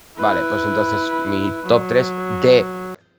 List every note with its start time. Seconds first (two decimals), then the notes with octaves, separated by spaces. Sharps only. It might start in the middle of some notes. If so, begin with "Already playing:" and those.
0.18 E4 B4
1.65 F#3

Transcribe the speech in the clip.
Vale, pues entonces mi top 3 de